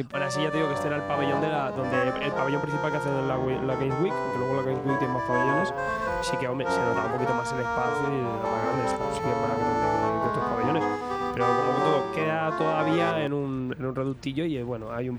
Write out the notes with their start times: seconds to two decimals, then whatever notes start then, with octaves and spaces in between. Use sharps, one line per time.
0.13 F#3 D5
0.33 F#3
0.53 F#3
0.73 G2
0.93 G2
1.13 E3
1.32 G#3
1.52 G#3
1.72 G2
1.83 D5
1.91 C4 C#5
2.06 G#3 D5
2.21 D5
2.30 F3
2.36 A#4
2.51 F3
2.70 F3
2.90 F3
3.10 D#3
3.29 D2
3.49 D#3
3.69 D2 A4
3.89 D#3 A4
4.09 C3 B4
4.29 G2
4.49 G2
4.68 D3
4.88 E4 C#5
5.02 D5
5.07 E4
5.17 D5
5.27 B2 C#5
5.47 C#3 C#5
5.66 C#3
5.77 C5
5.86 A3
6.00 C5
6.05 F3 B4
6.26 F3
6.45 F3
6.65 F#2 A#4
6.85 F#2
6.95 F#4
7.03 G4
7.05 C#3 G#4
7.18 A4
7.25 A#3 A#4
7.45 A#3
7.64 A#3
7.84 D3
8.04 A#3
8.23 G3
8.43 A#2 A4
8.63 C4
8.83 G3
9.02 C#3
9.23 C#3
9.42 E2
9.61 D4
9.81 E3
10.02 A3
10.20 G#3
10.40 B3
10.60 G#2
10.80 B3 G#4
11.00 B3
11.10 G4
11.19 B3
11.39 B3 G4
11.58 D3
11.79 F#3
11.99 A2
12.18 A3
12.38 A3
12.49 F4
12.58 C#4 F#4
12.77 A2 F4
12.91 G#4
12.97 A2 G4